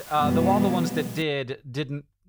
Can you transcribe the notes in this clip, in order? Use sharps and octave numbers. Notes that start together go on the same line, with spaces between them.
F#2 B2 E3 G3 G#3 B3